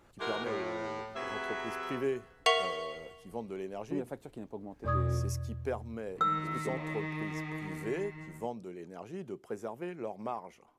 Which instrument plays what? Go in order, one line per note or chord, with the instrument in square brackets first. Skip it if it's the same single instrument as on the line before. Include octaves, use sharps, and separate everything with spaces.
[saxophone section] E3 G#3 A3 F#4 G4 A#4
A2
C3 F#3 G#4 B4 E5
[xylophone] A#4 E5 F#5 C#6 B6 F7
[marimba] E2 B2 D5 C#6 D#6 G#6
[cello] D#3 [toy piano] E6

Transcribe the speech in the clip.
qui permet aux, aux entreprises privées euh, qui vendent de l'énergie. Oui, la facture qui n'a pas augmenté des. C'est ce qui permet aux alors. entreprises privées qui vendent de l'énergie de préserver leur marge.